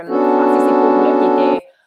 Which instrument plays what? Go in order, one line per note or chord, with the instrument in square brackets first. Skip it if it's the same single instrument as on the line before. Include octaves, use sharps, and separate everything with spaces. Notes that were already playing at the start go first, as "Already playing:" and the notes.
[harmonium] B3 C#4 D4 F#4 A4